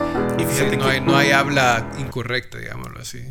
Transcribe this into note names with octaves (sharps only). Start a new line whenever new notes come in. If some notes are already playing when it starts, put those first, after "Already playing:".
Already playing: E2 D4 D5
B2 G#3
E2
B2 G#3
E1
E2 C#3 E3